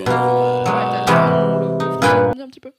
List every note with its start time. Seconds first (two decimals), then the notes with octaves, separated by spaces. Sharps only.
0.06 B2 A#3
0.66 F#3 G#3
1.07 C3 E3 G3 G#3 F#4 G4
1.80 D#4
2.02 G2 A#2 B4 G5 G#5 B5